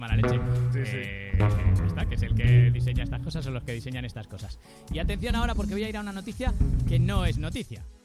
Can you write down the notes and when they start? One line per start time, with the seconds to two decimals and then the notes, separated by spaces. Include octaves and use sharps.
0.12 A2
0.23 B2
0.41 B2
1.34 F#2
1.40 G#2
1.53 F#2
1.66 F#2
1.78 E2
2.02 E2
2.18 F#2
2.30 A2
2.44 B2
2.96 C#3
3.34 D3
4.91 E3
5.03 D3
5.30 A3
5.43 G#3
5.55 G#3
6.47 G#3
6.60 C#3
6.73 B2
6.87 B2
7.16 B2
7.25 A2